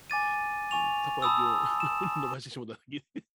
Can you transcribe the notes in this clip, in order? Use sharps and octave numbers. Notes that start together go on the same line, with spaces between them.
G#5 D6 A6 D#7
G#5 C#6 F7
A5 B5 D#6 E6
E7